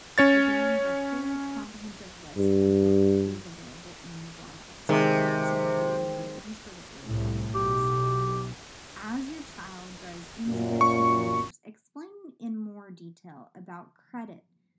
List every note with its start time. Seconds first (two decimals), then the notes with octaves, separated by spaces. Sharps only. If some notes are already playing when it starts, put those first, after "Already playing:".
0.18 C#4 C#5 A6
2.37 G2
4.89 C3 D#3 G#3 E5
7.05 C2 A2
7.55 B1 G4
10.48 F#2 A#2
10.81 C#6